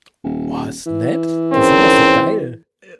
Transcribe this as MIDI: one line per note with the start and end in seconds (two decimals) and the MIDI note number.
0.24 0.74 27
0.86 2.59 52
1.53 2.23 44
1.53 2.40 60
1.53 2.23 61
1.53 2.23 70